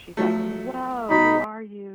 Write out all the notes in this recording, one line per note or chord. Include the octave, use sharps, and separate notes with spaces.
F3 F#3 A3
B2 D#4 B5